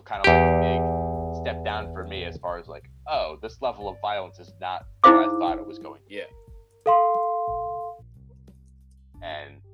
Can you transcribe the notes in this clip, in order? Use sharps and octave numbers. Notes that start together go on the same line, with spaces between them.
E2 G4
D#4 E4 G#4 C5 F5 D6
A4 F5 C6